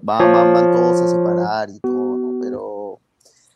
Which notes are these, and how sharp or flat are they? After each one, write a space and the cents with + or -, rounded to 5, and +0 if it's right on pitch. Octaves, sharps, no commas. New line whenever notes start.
F3 +0 C#5 +0
B3 +15 F#4 +35